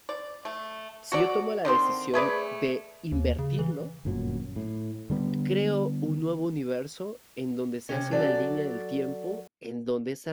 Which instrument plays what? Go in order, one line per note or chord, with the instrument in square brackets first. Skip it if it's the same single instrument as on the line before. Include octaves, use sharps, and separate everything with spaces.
[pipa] D5
A3
F#4 A4 D5
D3 D#3 C4 C6
A3 G#4 B4 D5
[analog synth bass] D#2
C#3
E3
[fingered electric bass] G1 F#2 A#2 F#3
A2
D3 G3 B3
[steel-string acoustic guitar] C3 C#4
F#3 A4 D5